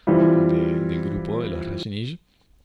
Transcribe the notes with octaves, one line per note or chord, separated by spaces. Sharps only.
E3 G3 C4 F4